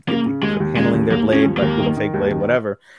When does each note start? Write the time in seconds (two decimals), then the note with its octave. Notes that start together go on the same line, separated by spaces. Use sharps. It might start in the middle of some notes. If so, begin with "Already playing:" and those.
0.09 C#3 A#3
0.26 C#3
0.43 D#2 G#3
0.60 D#2
0.77 C#3 G#3
0.94 D#2
1.11 D#2 A#3
1.28 F3
1.34 C#4
1.45 D#2
1.57 D#2 A#3
1.80 D#3
1.97 D#3
2.14 D#2
2.30 D#3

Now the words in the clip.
get the, handling their blade like with a fake blade, whatever.